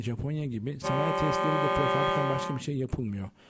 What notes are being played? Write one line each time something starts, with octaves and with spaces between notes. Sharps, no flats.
F3 G3 C#5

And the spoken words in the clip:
Japonya gibi sanayi testleri de prefabrikten başka bir şey yapılmıyor.